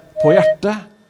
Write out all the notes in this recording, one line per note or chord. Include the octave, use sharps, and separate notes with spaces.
D#5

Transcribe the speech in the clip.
på hjertet.